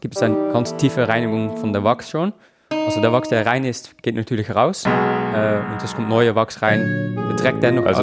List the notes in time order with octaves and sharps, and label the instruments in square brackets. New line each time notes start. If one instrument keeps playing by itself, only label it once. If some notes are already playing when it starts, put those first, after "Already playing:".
[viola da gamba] E3 D#4 G4 [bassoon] G3
[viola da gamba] E3 B3 [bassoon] A3
[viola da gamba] A#3
[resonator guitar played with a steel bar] D#4
[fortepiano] B1 B2 G#3
[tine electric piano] A#2 F#3 [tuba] D3 [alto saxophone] C#5
[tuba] A1 [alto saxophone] G#4
[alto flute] F4 [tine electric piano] D#5 A#6